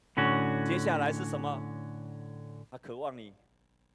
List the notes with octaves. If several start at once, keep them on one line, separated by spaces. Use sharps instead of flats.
A2 D3 C#4 F#4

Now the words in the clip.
接下来是什么？他渴望你